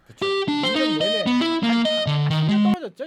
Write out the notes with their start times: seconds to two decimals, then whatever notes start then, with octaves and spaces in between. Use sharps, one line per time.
0.22 G4
0.48 D4
0.63 C5
0.75 D#4
1.01 D#5
1.26 B3
1.41 E4
1.63 A#3
1.85 D#5
2.06 D3
2.30 D#3
2.48 G#3